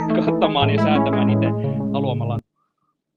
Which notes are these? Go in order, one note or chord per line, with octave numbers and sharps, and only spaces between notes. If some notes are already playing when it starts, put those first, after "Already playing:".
Already playing: E3 A3 D#4 A4
A3
E3
G#3
A2
E4
C#4
G#3
A2
G#3
C#3
C#3